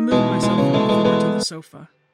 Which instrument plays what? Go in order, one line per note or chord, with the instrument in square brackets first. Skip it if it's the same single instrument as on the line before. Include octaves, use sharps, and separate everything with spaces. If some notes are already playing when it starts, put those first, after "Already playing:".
Already playing: [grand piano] D#4
[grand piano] B2 [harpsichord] E3 G#3
[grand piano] B2 [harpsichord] E3 G#3
[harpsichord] C#3 E3
[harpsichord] E3 G#3 [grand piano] A3
[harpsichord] E3 G#3
[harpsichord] E3 G#3 [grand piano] B3